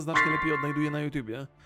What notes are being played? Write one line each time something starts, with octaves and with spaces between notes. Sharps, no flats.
C6 C#6 F6 A6 B6 C7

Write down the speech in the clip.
znacznie lepiej odnajduję na YouTubie.